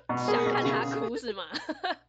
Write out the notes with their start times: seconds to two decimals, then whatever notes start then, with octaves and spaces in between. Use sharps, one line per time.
0.09 B2
0.28 A#3 G#4
0.46 B2
0.65 C#3